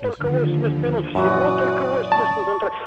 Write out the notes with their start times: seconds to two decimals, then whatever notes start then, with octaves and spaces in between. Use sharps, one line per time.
0.17 D#2 D3 F3
1.15 F#2 A#2 E3 F#4 D5 D#6
2.12 A5 C#6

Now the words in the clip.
только 80 минут, всего только 80 минут. Он